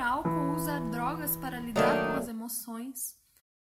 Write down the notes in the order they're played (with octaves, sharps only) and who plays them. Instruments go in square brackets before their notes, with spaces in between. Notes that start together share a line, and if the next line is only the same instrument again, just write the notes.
[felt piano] E3
[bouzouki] D#3 D4 D#4 [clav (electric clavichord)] F#3 A3 A#3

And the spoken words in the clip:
álcool ou usar drogas para lidar com as emoções,